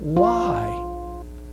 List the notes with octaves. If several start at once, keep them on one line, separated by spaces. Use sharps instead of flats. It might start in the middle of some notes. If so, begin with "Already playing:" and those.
F4